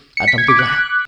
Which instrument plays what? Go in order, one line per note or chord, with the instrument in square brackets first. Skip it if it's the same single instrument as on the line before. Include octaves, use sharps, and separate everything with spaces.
[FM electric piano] C#7
B6
G#6
D6
F#6